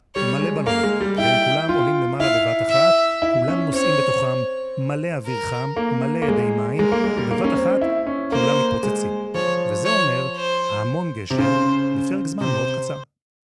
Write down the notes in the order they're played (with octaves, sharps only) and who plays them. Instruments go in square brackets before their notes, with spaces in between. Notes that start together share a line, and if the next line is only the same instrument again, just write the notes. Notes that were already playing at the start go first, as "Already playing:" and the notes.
[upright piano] G3 [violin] C#5
[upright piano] G#3
[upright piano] A#3 [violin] F5
[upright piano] G#3
G3
[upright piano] E4 [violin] G5
[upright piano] F4
[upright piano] E4 [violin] F5
[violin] E5
[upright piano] E4
C#4
[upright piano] C4 [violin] C#5
[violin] A#4
[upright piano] A#3
A#3
G#3
[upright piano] G#3 [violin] A#4
[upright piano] A#3
G#3
G3
A#3
C#4
C4
E4
C#4
[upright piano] A#3 [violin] C5
[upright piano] G#3
[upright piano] F3 [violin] C#5
[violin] C#5
C5
[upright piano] C3
[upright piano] C#3 [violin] C5
[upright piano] C3 [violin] C5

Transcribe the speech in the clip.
מלא בלונים, והם כולם עולים למעלה בבת אחת, כולם נושאים בתוכם מלא אוויר חם, מלא אדי מים, ובבת אחת כולם מתפוצצים. וזה אומר המון גשם בפרק זמן מאוד קצר.